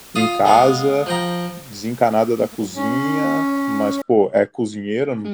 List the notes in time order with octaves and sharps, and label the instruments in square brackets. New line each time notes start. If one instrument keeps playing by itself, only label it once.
[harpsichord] F4 F5 D#6
G#3 B3 F5
F3 G5 A#5
[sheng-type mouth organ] C#4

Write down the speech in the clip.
em casa, desencanada da cozinha, mas pô, é cozinheira, não hum.